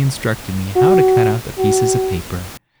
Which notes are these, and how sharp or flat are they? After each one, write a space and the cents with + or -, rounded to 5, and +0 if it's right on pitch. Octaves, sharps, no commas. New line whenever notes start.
F#4 +25
F#4 +35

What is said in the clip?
instructed me how to cut out the pieces of paper